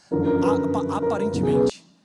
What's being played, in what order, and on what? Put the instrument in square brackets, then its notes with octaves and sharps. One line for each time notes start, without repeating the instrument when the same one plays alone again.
[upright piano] F#2 D3 F3 A#4
A#4
B4
A#4
A#4
C#2 B2 F#3
G#4
B4